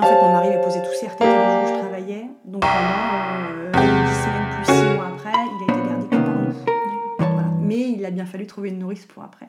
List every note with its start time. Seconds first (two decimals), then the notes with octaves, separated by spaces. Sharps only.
0.02 G4 C5 C#5 F5 A5
1.21 A#3 G4 A#4 D5 G#5
2.62 C2 G5 A#5 C#6
3.74 E2 C3 G#3 G4
4.68 C#3 C#4 F#4 A4 G#5
5.34 B5
5.68 A#2 B3 D4 C5 C#5 B5
6.12 C3 D#3 F3 A#3 B3 C#4
6.67 A#4
7.19 G2 E3 C#5 A5